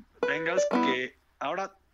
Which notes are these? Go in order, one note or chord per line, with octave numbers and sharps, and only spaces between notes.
B4
D5
G3 B3 E4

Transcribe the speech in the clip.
Bengals que ahora